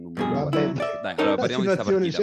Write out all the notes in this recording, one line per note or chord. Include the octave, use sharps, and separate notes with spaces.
G2 B2 G#4
F#3 E4
D5 E5
C#4 D#4 A4 A#4 C#5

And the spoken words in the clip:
non vogliamo parlare Vabbè, di. Dai, allora parliamo di sta situazione ci partita.